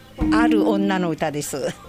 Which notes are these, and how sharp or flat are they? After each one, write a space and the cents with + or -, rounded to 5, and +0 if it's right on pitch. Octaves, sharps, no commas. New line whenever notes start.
A3 -5 D#4 +0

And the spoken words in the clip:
ある女の歌です。